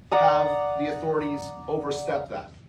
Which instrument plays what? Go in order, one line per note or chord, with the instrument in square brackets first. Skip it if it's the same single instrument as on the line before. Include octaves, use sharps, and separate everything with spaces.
[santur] D5 F#5 A#5 D#6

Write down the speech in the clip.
have the authorities overstep that.